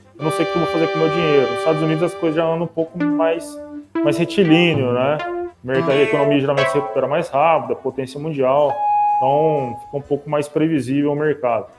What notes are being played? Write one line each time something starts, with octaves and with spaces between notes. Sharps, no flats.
G4 D5
D4
E4
G4
A#2
F4
E3
A3
C5 C#5 E5 G5 B5 C#6
G#5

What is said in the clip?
eu não sei o que eu vou fazer com o meu dinheiro. Nos Estados Unidos as coisas já andam um pouco mais, mais retilíneo, né? A economia geralmente se recupera mais rápido, a potência mundial. Então, fica um pouco mais previsível o mercado.